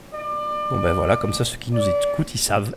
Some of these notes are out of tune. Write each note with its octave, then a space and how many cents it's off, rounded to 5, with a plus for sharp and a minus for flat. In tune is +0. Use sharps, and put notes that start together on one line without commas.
D5 +30
D5 -25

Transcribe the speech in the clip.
Bon ben voilà, comme ça ceux qui nous écoutent, ils savent.